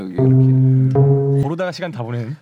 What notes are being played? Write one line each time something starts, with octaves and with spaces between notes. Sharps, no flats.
C3
C#3